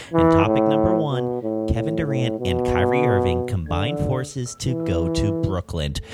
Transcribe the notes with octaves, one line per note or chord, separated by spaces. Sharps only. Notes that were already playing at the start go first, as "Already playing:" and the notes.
E3
A2
B2
A2
A2
A2
B2
D3
E3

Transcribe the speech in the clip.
And topic number one Kevin Durant and Kyrie Irving combined forces to go to Brooklyn.